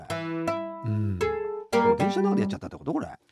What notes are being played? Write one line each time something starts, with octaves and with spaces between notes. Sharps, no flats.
E3
E4
G#4 A4
G3 A#3 A#4
G3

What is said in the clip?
だかうん。ら電車の中でやっちゃったってことこれ。